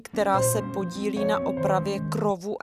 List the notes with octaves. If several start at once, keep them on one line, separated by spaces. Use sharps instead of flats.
G3 A#3 C#4
A#2 C5
G3 A#3 C#4
F3
C4
F3 C#5
C4
D#3 C5
G#3 C#4
D#3